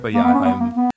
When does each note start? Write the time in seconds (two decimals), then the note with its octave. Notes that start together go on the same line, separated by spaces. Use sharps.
0.14 A#3
0.24 B3
0.34 C#4
0.45 B3
0.60 A#3
0.75 B3